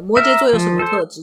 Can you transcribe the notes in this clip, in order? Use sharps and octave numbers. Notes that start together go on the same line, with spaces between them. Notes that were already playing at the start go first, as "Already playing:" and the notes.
A#4 E5
F3
A4 C5